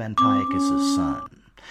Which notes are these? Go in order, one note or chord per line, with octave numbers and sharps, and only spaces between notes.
C4 D6
C#4